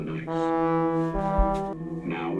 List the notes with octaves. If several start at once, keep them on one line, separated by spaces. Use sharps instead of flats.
E3
G3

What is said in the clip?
and ice. Now